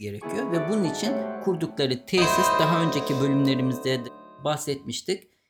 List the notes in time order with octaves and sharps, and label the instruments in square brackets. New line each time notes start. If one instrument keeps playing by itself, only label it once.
[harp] D#3 B3 E4 G#4 C#6
D#4 F#4 A4 D5 E5 F#5
G#2 A5
A3 G4 C5 C#5 E5 F#5
[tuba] D2 [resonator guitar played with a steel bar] F#3 E4 [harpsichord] D#4 C5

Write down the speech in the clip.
gerekiyor ve bunun için kurdukları tesis daha önceki bölümlerimizde de bahsetmiştik.